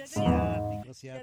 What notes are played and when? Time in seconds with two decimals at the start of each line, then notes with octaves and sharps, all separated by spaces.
0.16 G#2
0.26 E2
0.35 G#2